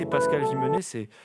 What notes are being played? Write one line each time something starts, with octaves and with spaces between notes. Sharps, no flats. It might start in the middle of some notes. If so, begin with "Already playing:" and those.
Already playing: F#2 C#3 E3 A3
B4
B2 F#3 A3 A4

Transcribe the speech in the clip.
Et Pascal Vimenet, c'est